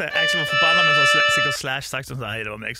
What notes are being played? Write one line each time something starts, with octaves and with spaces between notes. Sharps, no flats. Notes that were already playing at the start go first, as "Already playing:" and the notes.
D5
D5 E6